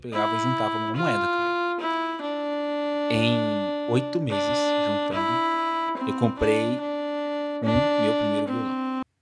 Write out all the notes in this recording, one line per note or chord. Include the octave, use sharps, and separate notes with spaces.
E4
F4
E4
D4
D4
E4
C4
D4
D4
D4
C4